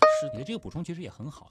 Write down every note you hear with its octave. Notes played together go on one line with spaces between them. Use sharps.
D#5